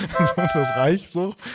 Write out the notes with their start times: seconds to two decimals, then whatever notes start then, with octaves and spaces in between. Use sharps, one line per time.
0.14 C5 E5
0.38 E5 G5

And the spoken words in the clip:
so, das reicht so.